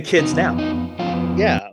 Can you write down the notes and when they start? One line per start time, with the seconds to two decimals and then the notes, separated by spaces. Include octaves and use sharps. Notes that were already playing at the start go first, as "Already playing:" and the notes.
0.18 F2 F3 B3 D#4
0.58 D#4
0.99 F2 F3 B3 C#4 F4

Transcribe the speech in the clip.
kids now. Yeah,